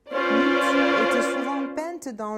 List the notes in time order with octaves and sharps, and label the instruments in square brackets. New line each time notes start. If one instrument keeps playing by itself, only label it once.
[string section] C#4 F4 B4 C5 D5